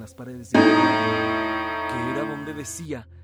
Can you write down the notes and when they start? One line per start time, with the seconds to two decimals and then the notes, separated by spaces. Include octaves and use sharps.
0.54 A2 D#4